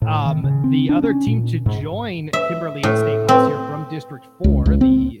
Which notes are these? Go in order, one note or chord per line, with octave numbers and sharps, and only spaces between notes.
A2
D#3
C#3
C4
D4
C#4
A#2
G#2
E5
A2
C4
C#2
C#2
C4